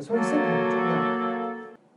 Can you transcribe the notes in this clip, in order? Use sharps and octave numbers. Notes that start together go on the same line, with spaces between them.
F#3 A#3 A4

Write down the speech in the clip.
所以身体很重要，